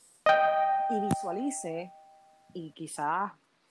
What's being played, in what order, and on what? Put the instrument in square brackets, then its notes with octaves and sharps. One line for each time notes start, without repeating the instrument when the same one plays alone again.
[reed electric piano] D#5 G5